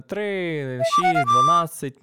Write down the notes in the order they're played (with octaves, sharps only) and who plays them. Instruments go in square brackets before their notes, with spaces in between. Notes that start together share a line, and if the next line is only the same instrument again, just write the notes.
[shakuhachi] E5
D6
F#5
F5
D6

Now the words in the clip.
3. 6, 12